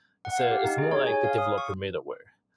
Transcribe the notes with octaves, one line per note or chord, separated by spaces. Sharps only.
F#5
F5
G4
D#4
G#4
C#5
G#5
F5
D#6
C#6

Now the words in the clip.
It's a, it's more like a developer middleware.